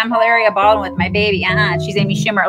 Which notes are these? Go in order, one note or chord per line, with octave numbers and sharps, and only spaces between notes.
E5 F5 A#5 C6
E2 C#4 C5 B5
E2 G2 E3 F#3
F#2 D#3 F#4 E5
C3 D#3 E3 G#3